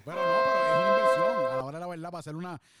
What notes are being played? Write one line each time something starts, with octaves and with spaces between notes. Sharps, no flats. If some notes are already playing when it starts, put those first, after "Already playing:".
C5 E5